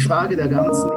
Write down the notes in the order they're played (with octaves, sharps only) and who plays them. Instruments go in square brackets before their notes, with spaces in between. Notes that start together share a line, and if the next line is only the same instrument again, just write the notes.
[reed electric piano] D3 B3
D4
D3 C#4
A3 D4